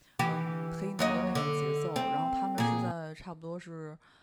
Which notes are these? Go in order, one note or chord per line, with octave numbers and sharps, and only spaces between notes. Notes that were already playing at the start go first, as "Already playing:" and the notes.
E3 G4
D#2 F#3 D#5
D3
C4
A#2 G#4